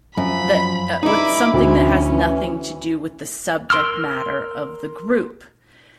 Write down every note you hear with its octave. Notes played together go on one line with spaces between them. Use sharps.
F#2 F3 B5
G2 D#4 E4 B5 D6
D2 C4 C#4
E3
A#4 C6 E6 F6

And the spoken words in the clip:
that uh, with something that has nothing to do with the subject matter of the group.